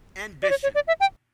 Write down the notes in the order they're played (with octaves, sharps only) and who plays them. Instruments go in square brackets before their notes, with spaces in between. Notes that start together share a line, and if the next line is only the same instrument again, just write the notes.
[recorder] D5
C#5
C#5
D5
E5
G5